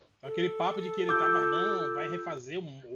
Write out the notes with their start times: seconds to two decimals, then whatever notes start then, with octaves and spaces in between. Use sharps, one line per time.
0.25 A4
1.09 F4 G4 D6 E6 G6